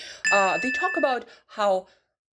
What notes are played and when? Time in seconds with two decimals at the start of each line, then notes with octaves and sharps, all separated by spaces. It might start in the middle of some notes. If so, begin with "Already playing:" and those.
0.25 A6 E7